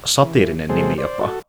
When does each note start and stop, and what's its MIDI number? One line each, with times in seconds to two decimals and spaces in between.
0.22 0.54 52
0.69 0.94 48
0.69 0.94 54
0.69 0.94 56
0.69 0.94 68
0.69 0.94 69
0.69 0.94 72
0.98 1.19 72
0.98 1.19 74
1.20 1.39 66
1.20 1.39 69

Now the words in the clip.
satiirinen nimi jopa.